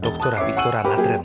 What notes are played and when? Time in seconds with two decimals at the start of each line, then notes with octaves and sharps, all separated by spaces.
0.02 E1 A6 G7
0.20 A5 D#6 F#6
0.37 A1 C#5 E5 D6 C7
0.57 F#5 G#5 C#6 E6 D#7 F#7
0.85 G4 A#4 C5 B5 D6
0.97 F#3 A#3 G4 G#4